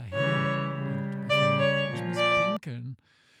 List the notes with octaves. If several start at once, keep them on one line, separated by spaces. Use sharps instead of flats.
C#3 E3 G3 C#5
C#3 G3
C#3 G3 D5
C#5
A#2 F3
D5